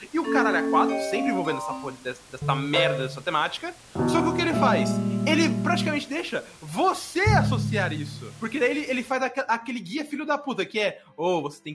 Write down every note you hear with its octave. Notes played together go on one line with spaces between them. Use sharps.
A#3 C#4 A4
G4 C#5 D#5 G5
C#4 F5
D5 G5 A#5 C6 D#6
C4
D3
C5 C#5 E5
E2 B2
A#2 G3 G#3 E5
A2 D3 G#3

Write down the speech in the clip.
e o caralho a quatro, sempre envolvendo essa porra dessa, dessa merda, dessa temática. Só que o que ele faz? ele praticamente deixa você associar isso. Porque daí ele, ele faz aquele guia filho da puta, que é, oh, você tem